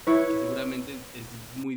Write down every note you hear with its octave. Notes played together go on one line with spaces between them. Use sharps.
E4 B4 C#5